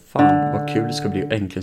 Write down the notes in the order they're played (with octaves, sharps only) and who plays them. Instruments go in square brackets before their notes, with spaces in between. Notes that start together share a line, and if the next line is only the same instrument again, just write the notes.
[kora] D3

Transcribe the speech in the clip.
fan vad kul det ska bli att äntligen